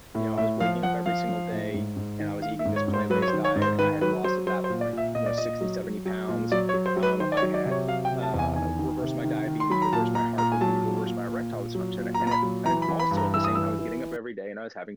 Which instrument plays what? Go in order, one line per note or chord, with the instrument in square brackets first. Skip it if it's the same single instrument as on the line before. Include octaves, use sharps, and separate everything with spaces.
[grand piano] A2
A2 E5
F3 F5
F3 F#5
F3 F5
F3
A2
G#2
G#2
D#3
D#3 F5
E5
G#2
C#5
G#2
C5
F#3 B4
C#5
C5
D#3
C#5
G#2
C5
D#3 B4
F#3 B4
F#3 C5
F#3 C5
C5
A#2
D5
A#2 E5
A#2 D#5
D5
A#2 D#5
F#3
F#3
F#3
A#2
F#3 D5
C#5
F#3
C5
F#3
B4
D#3 C5
D5
C#5
F#3
D5
C3
C#5
F#3 F5
G5
C3
A5
E2
G#5
D#3 G#5
D#3
C3
D#3
D#3
C6
F#3 B5
A#5
A#2 A5
A#2 A#5
A#2 A#5
G#5
F#3 A5
A#2
A#2
A#2
A#2
F#3
A#2
A#5
A#2
A#5
B5
F#3
E3 A#5
B5
E3
B5
G2
A#5
E3 E6
D#6
E3 E6
E3